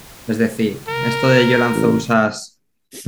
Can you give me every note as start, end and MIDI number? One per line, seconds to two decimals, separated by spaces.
0.89 2.01 70
1.73 1.99 33